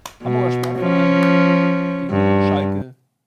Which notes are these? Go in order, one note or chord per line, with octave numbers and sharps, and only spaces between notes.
B2
F3 C#4
G2